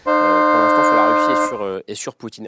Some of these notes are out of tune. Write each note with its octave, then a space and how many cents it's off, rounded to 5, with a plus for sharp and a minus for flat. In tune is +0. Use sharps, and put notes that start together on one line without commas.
D#4 -45 C5 +0 F5 +0